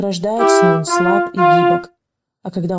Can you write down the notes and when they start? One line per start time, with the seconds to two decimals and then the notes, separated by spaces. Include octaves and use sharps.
0.40 E4 G4
0.88 F4
1.38 F4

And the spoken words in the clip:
рождается, он слаб и гибок, а когда